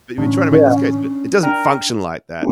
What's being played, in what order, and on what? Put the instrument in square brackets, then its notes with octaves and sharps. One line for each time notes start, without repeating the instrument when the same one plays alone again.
[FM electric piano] A2 D3 E3 [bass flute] C#4 [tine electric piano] D4
[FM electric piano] D4 [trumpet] A#4 [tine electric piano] G5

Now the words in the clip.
But you've been trying to make yeah. this case, but it doesn't function like that.